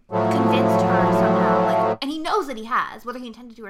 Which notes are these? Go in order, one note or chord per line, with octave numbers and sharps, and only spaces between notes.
A2 F3 F#3 A3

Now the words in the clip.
convinced her somehow like and he knows that he has whether he intended to or